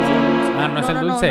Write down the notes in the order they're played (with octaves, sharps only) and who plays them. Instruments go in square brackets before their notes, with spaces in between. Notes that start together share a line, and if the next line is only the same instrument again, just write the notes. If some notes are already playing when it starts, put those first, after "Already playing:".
Already playing: [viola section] F3 A#3 C#4 E4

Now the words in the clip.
mole dulce. Ah, no, es el no, dulce.